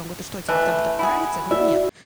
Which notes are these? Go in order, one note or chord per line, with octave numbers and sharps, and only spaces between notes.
E3 A3 F#6
E4 F#4 G#4 B5
E4 F#4 D5 E5